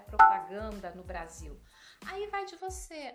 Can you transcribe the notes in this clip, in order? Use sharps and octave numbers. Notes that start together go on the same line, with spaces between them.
G5 A5 E6 F#6